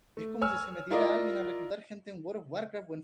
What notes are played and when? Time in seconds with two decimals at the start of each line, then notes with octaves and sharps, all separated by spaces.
0.17 A3
0.41 C#5 G#5 E6 F6
0.91 E4 F4 A#4 D5 D#5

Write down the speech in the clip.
es como si se metiera alguien a reclutar gente en World of Warcraft o en